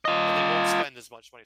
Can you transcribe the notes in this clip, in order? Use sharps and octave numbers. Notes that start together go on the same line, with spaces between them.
F4 D#5